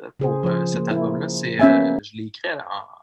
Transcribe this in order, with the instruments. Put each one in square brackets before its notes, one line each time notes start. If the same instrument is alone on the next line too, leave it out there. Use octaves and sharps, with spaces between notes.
[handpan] C#3 G#4 C5
F3 C5
A#3
[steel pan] E4
[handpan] A#3 B3 [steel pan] C#4 E5 G#5